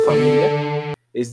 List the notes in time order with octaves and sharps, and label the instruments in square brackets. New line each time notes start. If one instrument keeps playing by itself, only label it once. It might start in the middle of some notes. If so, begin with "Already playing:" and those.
Already playing: [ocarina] A4
[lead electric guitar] D3